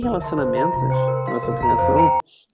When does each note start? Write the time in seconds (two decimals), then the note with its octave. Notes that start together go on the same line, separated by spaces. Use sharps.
0.02 D3 A#4
0.20 E5 A5 C6
0.37 D3 C5
0.55 E5 A#5
0.73 C3 F4
0.90 C5 G5 C6
1.08 A#4
1.26 F5 C6
1.43 C3 A#4
1.51 A#2
1.60 F2 F5 A#5
1.70 E2
1.78 F2 C5
1.96 G5 A#5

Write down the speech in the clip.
relacionamentos na sua aplicação,